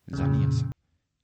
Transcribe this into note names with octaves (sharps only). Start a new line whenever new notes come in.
F2 A#2 C#3